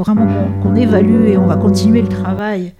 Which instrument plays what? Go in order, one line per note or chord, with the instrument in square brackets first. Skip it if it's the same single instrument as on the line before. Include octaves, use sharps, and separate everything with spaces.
[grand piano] G2
G2
G2
F#3
B3
G2
F#3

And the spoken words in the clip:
vraiment qu'on évalue et on va continuer le travail.